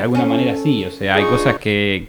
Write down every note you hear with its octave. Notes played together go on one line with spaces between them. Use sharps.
C#4 A4
D4 D#4 F4 G#4 C#6